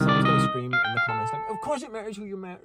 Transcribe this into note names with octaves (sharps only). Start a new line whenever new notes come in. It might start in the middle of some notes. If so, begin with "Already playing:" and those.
Already playing: C2 D#3
D5
D#5
F5
G5
F5
A4